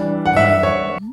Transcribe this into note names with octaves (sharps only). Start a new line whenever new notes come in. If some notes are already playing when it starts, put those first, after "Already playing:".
Already playing: E3 G3 D4
F#5
E5
C#5